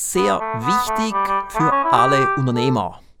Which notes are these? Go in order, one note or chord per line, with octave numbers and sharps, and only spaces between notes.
B3
A3
B3
A3
G3
G3
A3
B3
C#4
E4
G4
A4